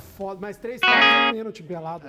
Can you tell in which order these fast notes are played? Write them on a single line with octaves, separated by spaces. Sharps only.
F#4 B3 A#3 C#4 G#4